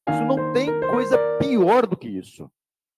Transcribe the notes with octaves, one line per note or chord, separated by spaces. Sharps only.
D#3 A#3 D4 F5 G#5
C5
A#4
C5
A#4
C5
A#4 D5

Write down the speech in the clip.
Isso não tem coisa pior do que isso.